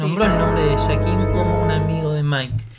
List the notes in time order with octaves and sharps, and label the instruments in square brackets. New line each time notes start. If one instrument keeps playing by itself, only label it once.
[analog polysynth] G1 E3 G#3 D#4 A4 C#7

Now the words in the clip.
nombró el nombre de Shakim como un amigo de Mike.